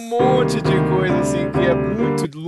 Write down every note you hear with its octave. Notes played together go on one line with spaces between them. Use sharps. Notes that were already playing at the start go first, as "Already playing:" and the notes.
D2 C3 D#3 G3 A#3
D2 C3 D#3 G3 A#3
D2 C3 G3 D4
D2 C3 G3 D4
D3 G3 A#3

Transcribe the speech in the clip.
monte de coisa assim que é muito,